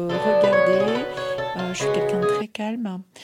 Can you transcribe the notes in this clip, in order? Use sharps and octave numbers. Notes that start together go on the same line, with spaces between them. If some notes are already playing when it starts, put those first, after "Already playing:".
D3 F#3 B3 D4 A4
B4
C#5
F#4
G#4
A4
B4
C#5
A4
F4
C#3 G#3 B3 F#4
G#4